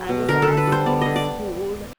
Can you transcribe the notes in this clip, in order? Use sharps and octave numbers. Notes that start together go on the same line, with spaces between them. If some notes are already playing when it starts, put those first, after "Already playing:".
Already playing: F#3
B2
D3 A#4
A4
D3
B4
G3 C5
B3 D5
D3 D#5
D5